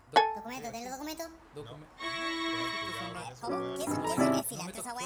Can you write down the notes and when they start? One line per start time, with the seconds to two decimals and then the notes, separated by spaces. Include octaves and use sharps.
0.16 A4 G#5
2.00 E4 C#6 A#6
3.47 F#3 C#4 D6
3.87 G#1 G2
4.03 A4 A#5 B5
4.17 G#1 C3 C#4 E4 D5 E5